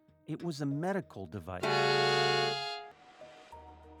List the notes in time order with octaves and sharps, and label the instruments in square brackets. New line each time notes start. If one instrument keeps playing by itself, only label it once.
[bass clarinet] C#3 [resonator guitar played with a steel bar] G3 A3 [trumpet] F#4 [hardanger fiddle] G#4 F5